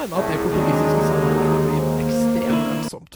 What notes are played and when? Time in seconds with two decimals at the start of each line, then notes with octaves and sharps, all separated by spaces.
0.14 C2 A2 G#4
0.52 D#2 D#3 F#3 G#3 C4 D4 D#4
0.91 A#3 D#4 G4 A4
1.76 A#3 C5
2.50 D3 D#3 E4